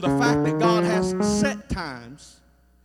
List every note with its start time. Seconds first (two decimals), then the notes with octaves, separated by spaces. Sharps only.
0.06 C#3
0.26 D3
0.44 D#3
0.63 F3
0.92 F#3
1.20 G#3